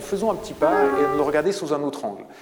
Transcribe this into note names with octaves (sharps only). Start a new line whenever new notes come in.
D#4
G#4
C#4
G4